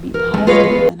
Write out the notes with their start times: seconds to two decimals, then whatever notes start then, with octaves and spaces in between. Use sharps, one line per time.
0.14 A#4
0.34 G#3 A3
0.47 F4 G#4 B4 C#5 D#5 F5
0.64 B3